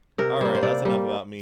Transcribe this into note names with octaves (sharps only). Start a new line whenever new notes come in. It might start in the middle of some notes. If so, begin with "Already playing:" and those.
C3 A#4
G3 A#3 C5
C5
C3 D5
G3 A#3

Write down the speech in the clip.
All right, that's enough about me.